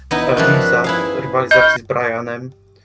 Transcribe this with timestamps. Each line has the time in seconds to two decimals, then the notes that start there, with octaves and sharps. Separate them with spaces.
0.11 B3 D#4 E4
0.37 F3 G3 C#4 A#4 E5 F#6
0.84 E4 G#4 B4 F5
1.51 D#5 B5 C#6 F6 G6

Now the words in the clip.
e, Misa w rywalizacji z Brianem,